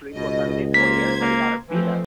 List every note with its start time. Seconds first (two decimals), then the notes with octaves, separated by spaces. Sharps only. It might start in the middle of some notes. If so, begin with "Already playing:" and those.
0.15 C#2 B2 D#5
0.74 A#3 C5 G#6 B6
1.19 A#3
1.69 E3 F3 A3 C4